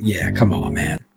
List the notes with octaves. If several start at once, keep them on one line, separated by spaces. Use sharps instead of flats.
G1 G2 D3
D2 C#3 F#3
D#3 F#3